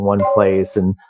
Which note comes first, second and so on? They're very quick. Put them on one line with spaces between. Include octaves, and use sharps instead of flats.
D5 C6 G5 C#5